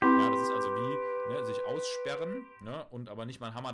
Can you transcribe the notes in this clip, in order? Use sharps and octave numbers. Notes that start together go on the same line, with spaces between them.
C4 E4 G4 B4 B5 C6